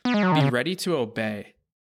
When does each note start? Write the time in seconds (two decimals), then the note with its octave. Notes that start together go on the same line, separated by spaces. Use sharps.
0.05 B3
0.14 G#3
0.23 F#3
0.32 D#3
0.41 C#3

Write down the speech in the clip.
be ready to obey